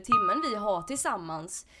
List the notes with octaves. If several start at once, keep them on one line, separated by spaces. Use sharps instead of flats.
D#6